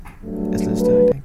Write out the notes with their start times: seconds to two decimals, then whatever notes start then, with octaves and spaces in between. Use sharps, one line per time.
0.21 G2 F#3 A3
0.80 B4